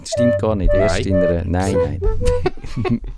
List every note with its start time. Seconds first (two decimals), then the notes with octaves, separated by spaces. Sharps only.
0.12 E5
0.16 G2 D5
0.48 F2
0.68 D5
0.79 E5
1.11 D5
1.66 A4
1.73 F2 B4
1.84 G2
1.95 F2
2.01 G4
2.05 A4
2.21 B4